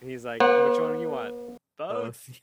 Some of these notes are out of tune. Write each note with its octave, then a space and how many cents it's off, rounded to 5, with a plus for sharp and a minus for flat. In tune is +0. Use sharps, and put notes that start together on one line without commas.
B3 -45 C5 +35 F#5 +0